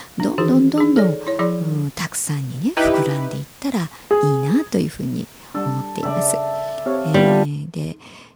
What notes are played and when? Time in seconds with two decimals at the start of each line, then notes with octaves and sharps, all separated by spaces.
0.20 D4
0.38 D#3 E3 F#4 G#4
0.78 D#4 G#4
0.96 G#4 A4 C#5 D5
1.27 E4 C#5
1.39 F3 E4 G#4 D5 B5
2.77 D#4 E4 G4 B4
4.11 G#4
5.55 G3 D4 A4
6.03 C#3 D4 A4 D5 E5
6.86 C4 G4 C#5 F5
7.14 F3 G3 A#3 B3 E4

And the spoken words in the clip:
どんどんどんどんうん、たくさんにね膨らんでいったらいいなというふうに思っています。えー、で、